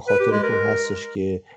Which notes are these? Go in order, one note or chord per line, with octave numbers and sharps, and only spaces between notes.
B4
G4
G#3
A#4